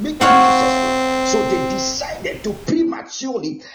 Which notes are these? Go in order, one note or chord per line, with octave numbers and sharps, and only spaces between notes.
C4 C#5 F5 F#5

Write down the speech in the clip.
make him successful. So they decided to prematurely